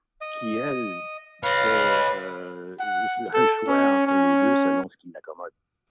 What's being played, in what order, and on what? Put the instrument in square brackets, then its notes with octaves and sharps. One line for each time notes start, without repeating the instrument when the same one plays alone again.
[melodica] D#5
[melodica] B4 [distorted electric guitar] C#5 D#5 [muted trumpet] F5
[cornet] F#5
A4
C#4
C#4